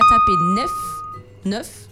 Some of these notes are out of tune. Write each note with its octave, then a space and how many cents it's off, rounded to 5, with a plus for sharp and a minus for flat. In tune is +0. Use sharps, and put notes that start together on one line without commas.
D#6 -5